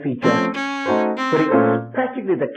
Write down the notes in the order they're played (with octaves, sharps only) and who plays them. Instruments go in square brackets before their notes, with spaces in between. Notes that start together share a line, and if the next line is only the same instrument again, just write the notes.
[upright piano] F3 A3 C#4 [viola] C4
[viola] C#4
[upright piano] A3 D#4 F#4 C5
[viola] C4
[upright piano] A#2 A3 C#4 A4 C5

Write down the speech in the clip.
feature, for it's practically the